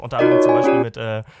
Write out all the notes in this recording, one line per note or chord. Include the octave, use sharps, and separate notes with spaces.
D#4 F4 F#4 A#4 D5 D#5
C#5
D5 G#5
C#4 F4 G4 D5